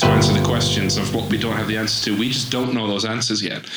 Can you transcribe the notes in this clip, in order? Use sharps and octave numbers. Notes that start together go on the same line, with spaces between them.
G1 A#2 B4 E5 G5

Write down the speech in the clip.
to answer the questions of what we don't have the answers to. We just don't know those answers yet.